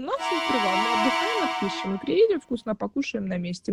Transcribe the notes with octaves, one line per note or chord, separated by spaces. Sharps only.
E4 E5 F#5 A#5 C6 D6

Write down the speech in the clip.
У нас интервал. Мы отдыхаем от пищи, мы приедем, вкусно покушаем на месте.